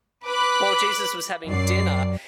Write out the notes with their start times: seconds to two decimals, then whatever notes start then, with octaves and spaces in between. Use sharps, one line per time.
0.24 B4 B5 D6 F#6
1.47 F#2 D5 C7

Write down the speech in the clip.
While Jesus was having dinner